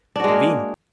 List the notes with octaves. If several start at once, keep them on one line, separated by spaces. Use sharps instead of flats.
G#3 A#3 D4 F#4